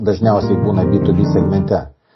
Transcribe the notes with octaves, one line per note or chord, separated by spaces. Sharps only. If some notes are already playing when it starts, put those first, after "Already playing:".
A#2 G3
A2 A#3 F4 A#4
A#2 D#3
G3 C4 G4 A#4
F2 D3 F3
D#3 A3 D4
G3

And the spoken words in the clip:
dažniausiai būna B2B segmente,